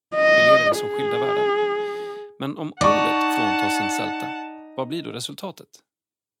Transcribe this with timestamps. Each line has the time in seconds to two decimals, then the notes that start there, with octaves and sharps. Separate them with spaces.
0.16 D#5
0.79 G#4
2.81 D#4 D5 F#5 A5 C#6